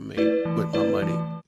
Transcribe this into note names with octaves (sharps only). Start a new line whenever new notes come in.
A3 E4 B4 D5
E3
A3 E4 B4 D5
E3